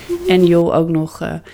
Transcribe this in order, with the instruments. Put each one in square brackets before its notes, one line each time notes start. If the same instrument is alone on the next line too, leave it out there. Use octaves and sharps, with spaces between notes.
[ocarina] F4
F#4
F4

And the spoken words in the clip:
En Jol ook nog uh,